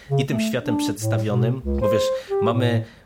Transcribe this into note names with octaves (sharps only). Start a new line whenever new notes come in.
C#3
A3
D4
A2
B2
C#2
C5
G4
A2